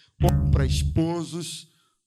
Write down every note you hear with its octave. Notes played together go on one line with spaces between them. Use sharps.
F1 D2 C#3 G3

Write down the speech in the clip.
como para esposos,